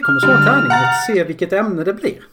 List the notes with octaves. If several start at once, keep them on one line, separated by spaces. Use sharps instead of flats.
F6
D3 G3
F#5 A#5 A6